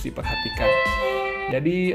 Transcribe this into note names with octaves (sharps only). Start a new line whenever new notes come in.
A5
C5 E5
G4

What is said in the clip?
diperhatikan. Jadi